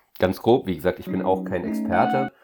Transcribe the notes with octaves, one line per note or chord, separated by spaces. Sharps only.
F#3 C#4 D#4
A3 C#4 D#4
F#5